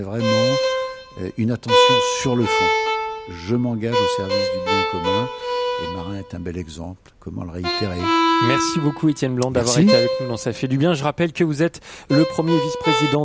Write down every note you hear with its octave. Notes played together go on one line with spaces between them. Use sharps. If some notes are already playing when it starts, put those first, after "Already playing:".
C5
B4
A4
B4
C5
A4
B4
B4
F4
E4
C5
C5
B4
A4